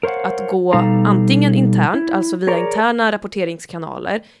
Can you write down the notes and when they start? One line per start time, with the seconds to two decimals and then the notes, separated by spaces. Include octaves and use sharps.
0.03 A#4 C5 C#5 F5 F#5
0.73 B2 G3 D#4 A4 F5 A#5
1.94 E4
2.47 G#4 A#4 C#5 D5 A#5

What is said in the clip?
att gå antingen internt, alltså via interna rapporteringskanaler,